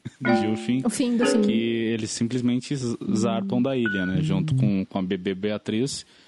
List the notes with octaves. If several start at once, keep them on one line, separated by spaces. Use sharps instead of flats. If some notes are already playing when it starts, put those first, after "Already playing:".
A3 F4 D5 G5
C4 D4 G#4 A#4 B4 C#5
G3
F#6
D#3
C3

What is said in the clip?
De o fim. O fim do fim. Que eles simplesmente zarpam da ilha, né? Junto com, com a bebê Beatriz.